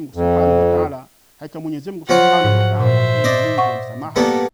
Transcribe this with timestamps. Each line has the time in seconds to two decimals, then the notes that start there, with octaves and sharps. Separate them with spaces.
0.15 F2
2.09 F3 F#3 F4 F#5
2.44 G#2
2.80 A#2 C5 E5
3.24 D5 D#5
3.58 F#5 C#6
4.16 G3 A#3 B3 A4